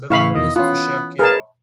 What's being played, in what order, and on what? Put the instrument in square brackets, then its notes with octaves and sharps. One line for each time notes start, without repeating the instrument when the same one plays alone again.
[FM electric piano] A2 C#3 E3 [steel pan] E4 F5 B5 [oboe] C#6
[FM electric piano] E2 B2 D#3 [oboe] D#5
[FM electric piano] E3 C#4 [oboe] B3 [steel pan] F4
[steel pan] G#4 A#4 A5 [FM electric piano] B4 [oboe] F5